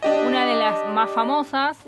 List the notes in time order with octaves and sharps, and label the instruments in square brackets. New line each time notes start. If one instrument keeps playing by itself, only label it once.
[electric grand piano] D4 G4 D#5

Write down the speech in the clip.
Una de las más famosas